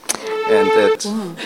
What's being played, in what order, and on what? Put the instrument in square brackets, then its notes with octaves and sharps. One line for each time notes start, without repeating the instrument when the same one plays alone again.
[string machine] A4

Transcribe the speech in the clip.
and that